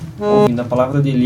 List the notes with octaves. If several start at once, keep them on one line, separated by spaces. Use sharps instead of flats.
G#3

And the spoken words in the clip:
ouvindo a palavra dele.